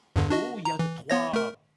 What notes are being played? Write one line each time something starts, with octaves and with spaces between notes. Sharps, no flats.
E2 G2 D3
D4 F#4 D#5
A#5
E3
B3 C#5 A#6
A3 A#4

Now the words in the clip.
Oh, il y a trois